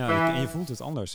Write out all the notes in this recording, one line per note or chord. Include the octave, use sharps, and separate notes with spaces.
E3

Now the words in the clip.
Ja, je, en je voelt het anders.